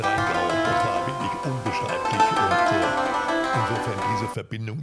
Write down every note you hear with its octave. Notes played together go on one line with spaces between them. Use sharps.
E3 G4
F4
B3
F4
E3 E4
F4
B3
F4
C3
G3 B3
C3
G3 B3
B2 C5
A4
A3
A4
B2 G4
F4
A3
E4
C3 D4
C4
G3 B3
D4
C3 E4
C4
G3 B3
D4
B2
G3 B3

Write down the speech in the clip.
reingehauen. Das war wirklich unbeschreiblich und äh, insofern diese Verbindung.